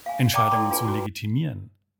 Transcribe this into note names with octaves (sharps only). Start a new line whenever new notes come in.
F5 G#5
D5 G5 A5 A#5 D6
E4 A4 D5 G5 A#5 C6
D4 F4 B4 G#5 A5
F#4